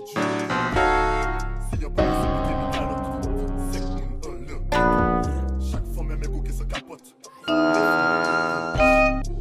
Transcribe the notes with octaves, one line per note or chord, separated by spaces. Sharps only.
A2 F#3 D4
A#1 B2 C5
D#4 F#4 A4 C#5 F5
F#1 C2 F#2 C4 D#4 F#4
A#1 B3 D4 B4
E2 D#4 E5 D#6 F6
C4 D#5 G5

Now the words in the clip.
du pire Si y'a pas assez péké ni calotte Sec moun Chaque fois même go qui se capote Neuf mois yo bon